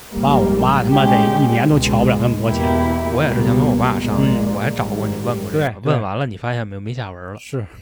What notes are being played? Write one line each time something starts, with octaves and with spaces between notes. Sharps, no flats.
A#1 G#2 G3 A#3
A#2 G#3 C#4 G4
C#2 B2 G#3
E2 B2 A#3 E4 G4
C#2 B2 G3 A#3
A#1 A#2 G#3
G#1 G#2 G3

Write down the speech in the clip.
我爸我妈他妈得一年都瞧不了那么多钱。我也是想给我爸上一个，嗯我还找过你问过这个问完了你发现没有没下文了，是，